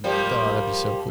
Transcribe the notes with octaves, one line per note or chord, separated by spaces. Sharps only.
F3 G3 A#3